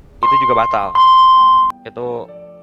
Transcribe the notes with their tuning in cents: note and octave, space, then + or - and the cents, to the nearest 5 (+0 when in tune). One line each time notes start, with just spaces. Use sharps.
C6 +15
C6 -5